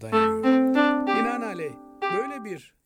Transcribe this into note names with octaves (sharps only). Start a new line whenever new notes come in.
A3
C4
D4
G4
G4